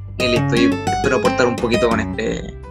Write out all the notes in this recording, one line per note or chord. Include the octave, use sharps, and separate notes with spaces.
D#5
C#3
C#4
A4
F#5
G#4
C4
D2
D#5
F#2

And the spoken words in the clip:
y, listo. Y espero aportar un poquito con este,